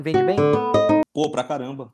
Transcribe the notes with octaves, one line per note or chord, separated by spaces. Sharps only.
F#4
D3
B3
D#5
D#4